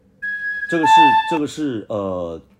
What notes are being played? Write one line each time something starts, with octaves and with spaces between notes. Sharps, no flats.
G#6
A5